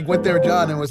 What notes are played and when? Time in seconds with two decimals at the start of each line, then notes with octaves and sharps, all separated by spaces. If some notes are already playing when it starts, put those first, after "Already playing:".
0.09 G#2 F3 G#3 B3 C5
0.27 A1 C5
0.44 G#2 F3 G#3 B3
0.61 G#1